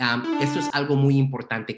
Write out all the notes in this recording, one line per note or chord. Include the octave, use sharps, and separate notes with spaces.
E4
D4